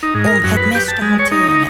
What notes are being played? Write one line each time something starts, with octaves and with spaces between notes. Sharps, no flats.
D#4
G#2
A#4
F#2
B4
G4
A5
G#3
C#5
D#4
D#4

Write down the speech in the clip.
om het mes te hanteren.